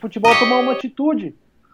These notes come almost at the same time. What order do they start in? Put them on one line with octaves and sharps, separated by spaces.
D#5 G4 C#5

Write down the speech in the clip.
Futebol a tomar uma atitude.